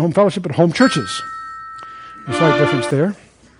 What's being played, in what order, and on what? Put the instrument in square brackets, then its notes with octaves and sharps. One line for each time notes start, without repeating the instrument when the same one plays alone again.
[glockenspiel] E6 G6 A#6
[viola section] D4 F4 D5